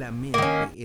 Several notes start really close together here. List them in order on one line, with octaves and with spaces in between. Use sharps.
A#3 D#3 C#4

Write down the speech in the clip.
la mente,